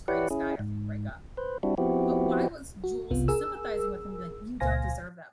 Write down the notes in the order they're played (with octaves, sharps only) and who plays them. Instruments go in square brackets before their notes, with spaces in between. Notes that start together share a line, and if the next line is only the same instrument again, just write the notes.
[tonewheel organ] E4 G4 B4 C#5 D5 F#5
C#4 E4 G#4
G#2
B4 C5
G3 C4 D4 E4 F#4
F3 B3 C4 E4 F#4 G4
[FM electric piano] F#4
G1 C2 C3 B3 F4
G#4 A#4 E6
C#2 A#2 C5 F5 G#5 A#6